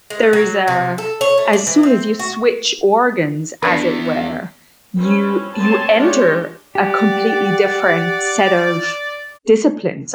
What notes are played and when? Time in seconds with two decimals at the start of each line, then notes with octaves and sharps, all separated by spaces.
0.10 G#3
0.33 F#3
0.68 C3
0.98 A4
1.21 C#5
1.38 A3
1.53 D4
1.67 E3
1.83 C4
2.19 F#4
3.63 E2 D4 B4
4.97 C4 C#4 B4
5.55 C4 C#5 G#5 A5 C6
5.96 G#3 D4 F4 G4 C#5
6.75 G4 D5 F#5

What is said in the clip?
there is a, as soon as you switch organs, as it were, you you enter a completely different set of disciplines